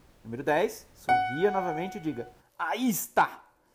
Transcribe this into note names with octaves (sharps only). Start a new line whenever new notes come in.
F#5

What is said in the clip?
Número 10. Sorria novamente e diga: Aí está!